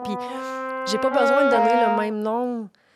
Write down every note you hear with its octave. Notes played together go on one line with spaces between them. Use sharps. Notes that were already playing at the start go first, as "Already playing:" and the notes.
Already playing: B3
C4
C#4
A#3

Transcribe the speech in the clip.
Puis j'ai pas besoin de donner le même nombre